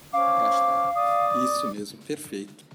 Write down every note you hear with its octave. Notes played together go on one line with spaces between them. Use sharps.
C#4 C5 F5 D6
D5 D6 D#6